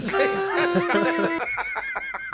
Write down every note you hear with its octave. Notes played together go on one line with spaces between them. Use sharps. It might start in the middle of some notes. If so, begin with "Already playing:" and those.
G4
F4
E4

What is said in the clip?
سکس